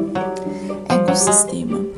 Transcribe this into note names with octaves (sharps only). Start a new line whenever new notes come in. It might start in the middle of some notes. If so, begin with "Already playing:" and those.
F#3
F3
F#3
G#3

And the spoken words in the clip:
Ecossistema